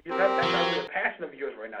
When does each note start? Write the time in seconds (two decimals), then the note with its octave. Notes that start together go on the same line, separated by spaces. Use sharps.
0.11 C4 G4 A#4
0.43 F3 F#3